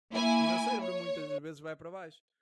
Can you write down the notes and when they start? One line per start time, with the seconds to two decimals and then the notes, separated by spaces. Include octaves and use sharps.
0.13 A#3 E4 G#5
0.82 C#5